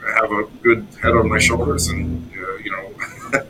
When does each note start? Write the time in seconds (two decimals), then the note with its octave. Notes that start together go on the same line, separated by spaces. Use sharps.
1.04 A1 E2 B2 F3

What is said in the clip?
have a good head on my shoulders and uh, you know